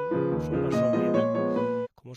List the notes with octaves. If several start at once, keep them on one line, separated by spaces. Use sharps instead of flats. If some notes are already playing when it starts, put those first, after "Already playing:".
Already playing: B4
C#3 F3
D#2
C#3 F3
A#2 D#5
F3 G#3 B3 D#5
A#2 C#5
F3 G#3 B3 C#5
A#2 B4